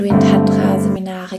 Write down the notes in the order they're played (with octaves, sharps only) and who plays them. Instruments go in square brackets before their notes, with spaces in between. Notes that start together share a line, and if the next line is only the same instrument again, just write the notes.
[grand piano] G2 D3 A3 C4